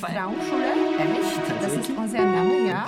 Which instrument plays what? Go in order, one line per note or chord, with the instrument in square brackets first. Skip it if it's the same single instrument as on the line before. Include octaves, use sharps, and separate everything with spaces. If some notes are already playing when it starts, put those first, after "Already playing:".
[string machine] D#4 E4 F#4
[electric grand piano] F#4 [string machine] A#5